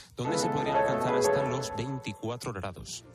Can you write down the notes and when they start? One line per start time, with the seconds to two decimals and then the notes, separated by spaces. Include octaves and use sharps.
0.25 C#3 E3 G#3 B3 A4
0.34 B4
0.43 A4
0.58 C#2 A4
0.66 D#5
0.75 A4 C#5
0.91 B2 A3 A4
1.08 G#4 B4
1.24 E1 A4 C#5
1.41 A4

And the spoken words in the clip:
donde se podrían alcanzar hasta los 24 grados.